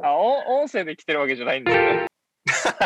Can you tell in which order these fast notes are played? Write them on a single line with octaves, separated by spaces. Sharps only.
F4 A#4 A4 G4